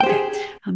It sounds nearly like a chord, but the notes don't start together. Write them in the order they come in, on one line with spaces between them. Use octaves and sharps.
G5 C5 G4 G#4